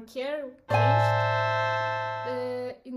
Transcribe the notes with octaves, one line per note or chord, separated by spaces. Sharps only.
A2 C5 D5 E5 G#5 A5